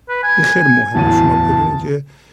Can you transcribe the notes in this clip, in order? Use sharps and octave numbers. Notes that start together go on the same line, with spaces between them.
B4
G#5
D1 E2 A5 D#7